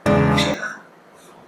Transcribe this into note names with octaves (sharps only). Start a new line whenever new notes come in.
E2 C#3 G#3 D4